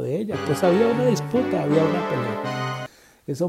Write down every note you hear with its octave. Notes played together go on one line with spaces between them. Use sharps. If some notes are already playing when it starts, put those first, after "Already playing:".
G2 C#3 G4 G#4 F#6
C#4 F#4 A4 A#4 A5
D3
G2 D4 F#4
G3 G#3 D4 A4 C5 E5
C3 D#5 F#5 C6 F#6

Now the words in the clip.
de ella? Pues había una disputa, había una pelea. Eso